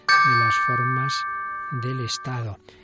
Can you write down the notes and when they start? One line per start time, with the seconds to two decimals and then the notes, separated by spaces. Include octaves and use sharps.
0.09 D6 G6 A6 C#7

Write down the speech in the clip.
de las formas del Estado.